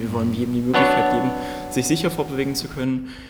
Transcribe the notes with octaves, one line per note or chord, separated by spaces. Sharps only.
F#3 B3 D4 C#5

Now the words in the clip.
Wir wollen jedem die Möglichkeit geben, sich sicher vorbewegen zu können.